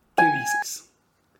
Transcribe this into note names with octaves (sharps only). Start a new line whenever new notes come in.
G#5